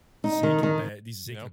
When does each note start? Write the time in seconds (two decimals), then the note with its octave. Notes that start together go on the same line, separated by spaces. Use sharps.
0.24 D#4
0.43 D#3
0.63 D#3